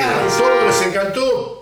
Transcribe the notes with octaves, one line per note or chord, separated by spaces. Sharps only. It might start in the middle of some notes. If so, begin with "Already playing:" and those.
F4 G4 A#4